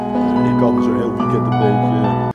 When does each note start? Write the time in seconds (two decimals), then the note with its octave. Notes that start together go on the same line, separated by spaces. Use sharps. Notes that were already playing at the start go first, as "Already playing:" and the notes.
Already playing: B1 B2 G#3 F#5 G#5
0.15 B3
0.36 B1 B5
0.57 B2
0.78 G#3 C#6
0.99 B3
1.20 B1 D6
1.40 B2
1.52 F#5
1.62 G#3 G#5
1.83 B3
2.04 B1 A5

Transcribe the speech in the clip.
Ik kan zo'n heel weekend een beetje